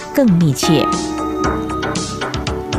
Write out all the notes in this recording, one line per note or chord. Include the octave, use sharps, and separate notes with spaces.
C#2 D#4 F4 G#5 D#6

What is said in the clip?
更密切。